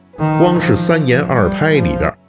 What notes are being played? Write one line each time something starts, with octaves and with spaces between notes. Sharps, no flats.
D#3
F3
G3
F3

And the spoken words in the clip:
光是三言二拍里边。